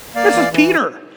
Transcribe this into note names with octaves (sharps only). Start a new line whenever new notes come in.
A#3 D5 F5
E3
E3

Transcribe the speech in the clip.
This is Peter.